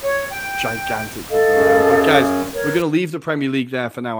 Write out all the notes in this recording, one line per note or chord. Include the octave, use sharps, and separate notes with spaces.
C#5
G5
A4 D#5 F5
F#2 C#3
A#4 B4 C#5